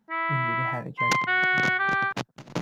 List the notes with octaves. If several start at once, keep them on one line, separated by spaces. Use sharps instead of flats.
E4
C6
F#4
G4